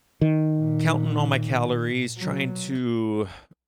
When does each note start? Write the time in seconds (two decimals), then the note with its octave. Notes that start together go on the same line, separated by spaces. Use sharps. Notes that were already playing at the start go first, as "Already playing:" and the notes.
0.21 D#3
0.57 A#2
2.18 B2 F#3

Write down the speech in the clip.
counting all my calories, trying to